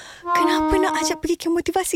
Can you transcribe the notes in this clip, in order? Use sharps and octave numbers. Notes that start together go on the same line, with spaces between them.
F4
D#4
D#4